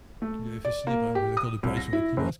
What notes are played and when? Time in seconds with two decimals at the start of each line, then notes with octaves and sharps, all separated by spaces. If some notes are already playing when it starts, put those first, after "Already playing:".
0.22 A3
0.65 D5
0.87 A#3
1.15 G4
1.37 D#6
1.63 C2
1.77 A#6
1.93 E4
2.17 F#1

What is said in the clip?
qui lui avait fait signer par exemple les accords de Paris sur le climat, ce